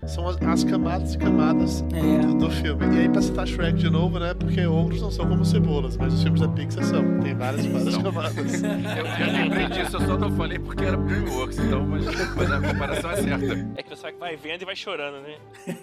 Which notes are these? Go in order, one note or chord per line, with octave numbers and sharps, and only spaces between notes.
D#2
D3 F#3 B3 D#4
D#2
D3 F#3 B3 D#4
D#2
D3 F#3 B3 D#4
D#2
D3 F#3 B3 D#4
G#1
G2 E3 G3
G#1
G2 E3 G3
G#1
G2 E3 G3
G#1
G2 E3 G3
A2
F3 G#3 C#4
A2
F3 G#3 C#4
A2
F3 G#3 C#4
A2
F3 G#3 C#4
G1
F#2 D3 G3
G1
F#2 D3 G3
G1
F#2 D3 G3
G1
F#2 D3 G3
A#1
A2 F#3 A3 C#4